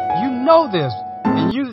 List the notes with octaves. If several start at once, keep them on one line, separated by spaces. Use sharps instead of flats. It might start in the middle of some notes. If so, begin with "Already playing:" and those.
Already playing: E5 F#5
G#5
A2 G#3 C4 A5